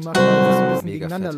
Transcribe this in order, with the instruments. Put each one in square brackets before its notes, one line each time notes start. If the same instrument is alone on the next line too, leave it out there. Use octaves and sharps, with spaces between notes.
[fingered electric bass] C3 F#3 [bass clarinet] G3 [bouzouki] F#4 [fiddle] C5